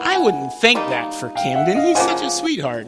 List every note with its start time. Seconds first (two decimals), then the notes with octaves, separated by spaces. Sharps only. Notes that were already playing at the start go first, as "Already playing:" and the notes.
Already playing: E3 B3
0.15 F#5 G#5
0.75 G3 A#3 D#4
1.35 F5 G5
1.55 E5 F#5
1.75 D#5 F5
1.95 C#3 F3 A#3 F#5 G#5